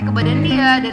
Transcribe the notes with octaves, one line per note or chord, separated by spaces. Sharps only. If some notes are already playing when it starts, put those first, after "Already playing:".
Already playing: G#2
D#3
C4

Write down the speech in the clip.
ke badan dia dan